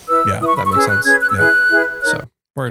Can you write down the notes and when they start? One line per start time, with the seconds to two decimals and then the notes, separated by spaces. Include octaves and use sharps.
0.08 E4 B4 E6
0.40 E4 B4 D#6
0.48 C#6
0.56 B5
0.65 C#6
0.72 C#4 G#4 B4 E6
0.89 F#6
1.04 C#4 G#4 B4 G#6
1.21 F#6
1.29 E6
1.37 E4 G#4 B4 F#6
1.69 E4 G#4 B4
2.01 D#4 A#4 C#5 F#6